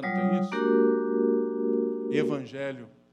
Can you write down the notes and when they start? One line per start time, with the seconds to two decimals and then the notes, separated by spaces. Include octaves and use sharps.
0.03 F#3 G3 F4 C#5 D#6
0.52 G#3 A#3 D4 F#4 G4 A#4